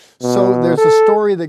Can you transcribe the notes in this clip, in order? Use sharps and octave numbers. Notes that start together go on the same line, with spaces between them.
B2
A4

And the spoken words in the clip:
So there's a story that